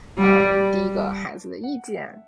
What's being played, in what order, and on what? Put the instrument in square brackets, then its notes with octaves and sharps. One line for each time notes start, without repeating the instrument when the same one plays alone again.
[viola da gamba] G3